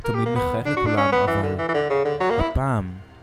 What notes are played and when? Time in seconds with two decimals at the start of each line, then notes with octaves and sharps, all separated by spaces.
0.05 A#4
0.15 G4
0.26 A#3
0.36 B3
0.66 D4
0.77 F#4
0.86 D4
0.97 C#4
1.12 B3
1.27 E3
1.43 D3
1.58 E3
1.69 E3
1.74 D3
1.90 C#3
2.05 D3
2.20 F#3
2.30 A#3
2.40 E4